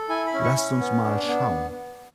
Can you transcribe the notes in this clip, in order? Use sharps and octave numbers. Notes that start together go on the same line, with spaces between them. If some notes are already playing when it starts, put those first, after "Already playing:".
Already playing: A4
E4 G#5
B5
C#4
C#6
C#4
B3
D4
B3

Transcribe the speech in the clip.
lasst uns mal schauen,